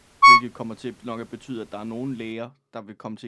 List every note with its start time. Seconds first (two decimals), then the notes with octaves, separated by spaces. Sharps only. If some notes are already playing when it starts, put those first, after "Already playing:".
0.22 C#6